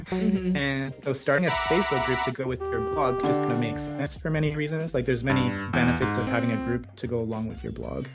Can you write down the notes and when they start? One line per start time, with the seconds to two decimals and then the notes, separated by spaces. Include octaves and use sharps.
0.12 F#3
1.45 E5 F#5 A#5 B5 D6 B6
2.61 G4
3.23 D3 D4
5.30 G2
5.73 E2
6.02 G#2
6.27 C4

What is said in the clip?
Mhm. And so starting a Facebook group to go with your blog just kind of makes sense for many reasons. Like there's many benefits of having a group to go along with your blog.